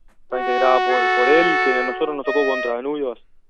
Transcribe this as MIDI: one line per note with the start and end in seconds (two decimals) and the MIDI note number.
0.33 2.17 66
0.90 1.96 69
2.26 2.70 75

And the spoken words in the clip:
está integrada por, por él, que a nosotros nos tocó contra Danubio